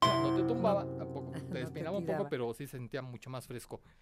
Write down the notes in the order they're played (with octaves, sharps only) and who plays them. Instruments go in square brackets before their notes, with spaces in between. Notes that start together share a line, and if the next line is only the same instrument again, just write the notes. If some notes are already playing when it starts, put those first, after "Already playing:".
[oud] F#2 C3 E4 [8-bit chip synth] C6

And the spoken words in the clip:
No, no te tumbaba, tampoco. Te despeinaba un poco, pero sí se sentía mucho más fresco.